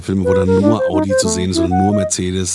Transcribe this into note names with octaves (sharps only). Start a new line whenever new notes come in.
B4
A#4
D4
C5
D#4
C5
A3
E4
F#5
D#5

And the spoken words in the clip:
Filme, wo dann nur Audi zu sehen ist oder nur Mercedes.